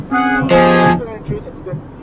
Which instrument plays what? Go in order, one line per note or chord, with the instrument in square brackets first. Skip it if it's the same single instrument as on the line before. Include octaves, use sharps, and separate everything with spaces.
[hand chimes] C4 C#4 [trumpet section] G#4 F#5
[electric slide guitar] F3 [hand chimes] B3 D#5 [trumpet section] G4 G#4 G#5 [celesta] C5